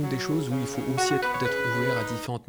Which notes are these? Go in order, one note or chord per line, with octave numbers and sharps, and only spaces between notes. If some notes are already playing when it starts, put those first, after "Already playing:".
F#3
C#3
C#3
C#3
C#3 F#4
F#4
B3 B4
C#5
C#3 B4
C#3
D#4